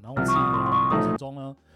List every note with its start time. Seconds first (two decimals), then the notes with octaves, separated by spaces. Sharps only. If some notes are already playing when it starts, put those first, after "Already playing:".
0.16 C2 C3 F3 F6
0.28 C#6
0.36 D#6
0.54 C6
0.66 C6
0.72 C#6
0.90 A1 A2 F3 A3 D#4 D#6